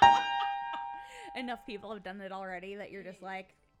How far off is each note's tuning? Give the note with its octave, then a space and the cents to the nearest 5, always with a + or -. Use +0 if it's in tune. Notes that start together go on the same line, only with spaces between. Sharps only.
G5 +35 A#5 +0